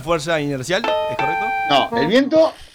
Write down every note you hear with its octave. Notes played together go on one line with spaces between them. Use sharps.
A4 D#5
A4 G5
A#3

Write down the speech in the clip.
fuerza inercial, ¿es correcto? No, el viento,